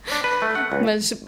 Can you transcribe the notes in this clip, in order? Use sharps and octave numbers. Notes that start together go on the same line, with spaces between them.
D4
B4
A3
F#5
C#2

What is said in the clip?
Mas